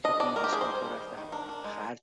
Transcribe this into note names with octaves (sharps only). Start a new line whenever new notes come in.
D4 D#5
D4 D5
G#3 A#4
G4
D4 G#4
C5
G3
D#3
G3
D#3
D4 A#4
D4
G#3